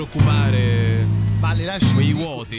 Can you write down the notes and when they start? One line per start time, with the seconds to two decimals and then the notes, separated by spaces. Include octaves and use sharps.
0.19 A1 G#2 E3 G3
1.82 G#2 C3 F#3 A#3